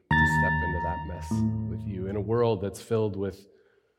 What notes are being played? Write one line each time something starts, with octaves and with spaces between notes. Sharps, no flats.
D#2 A#5 A6
A2